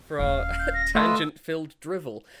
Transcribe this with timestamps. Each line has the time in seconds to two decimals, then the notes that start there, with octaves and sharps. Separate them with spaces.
0.19 D#1 C#4 F5
0.59 G6
0.74 A#6
0.95 A3 F4 B4 D#5 E6